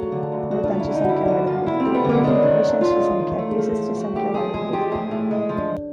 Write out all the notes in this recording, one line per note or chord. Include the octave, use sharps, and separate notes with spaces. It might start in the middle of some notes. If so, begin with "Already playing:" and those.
Already playing: F#3 F4
D3
D2
D2 F#4
F4
F#3
E4
D3 D#4
G3 E4
D3 F#4
F#2 F4
F#2 E4
C4
G3
B3
D3 A#3
G#3 D4
D#3
F#2
F#2 F4
G#3
D#3
A3
F3
A2
A2 F#4
A3 G4
F3 G#4
G#3 G#4
F3 G4
A2 G#4
A2
G#3
F3